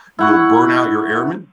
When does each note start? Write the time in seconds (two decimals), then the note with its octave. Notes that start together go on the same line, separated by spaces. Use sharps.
0.19 E4 F#5 C#6